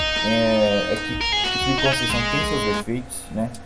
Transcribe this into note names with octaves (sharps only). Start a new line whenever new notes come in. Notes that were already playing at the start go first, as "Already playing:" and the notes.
Already playing: D#4
A#4
G#4
F#4
D#4
C#4
D#4
G#3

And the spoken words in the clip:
é, é que o Felipe Conceição tem seus defeitos, né?